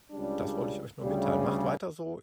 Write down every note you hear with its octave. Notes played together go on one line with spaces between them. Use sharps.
C#2 C#3 G3 D4
D2 C#3 G3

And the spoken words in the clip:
das wollte ich euch nur mitteilen. Macht weiter so.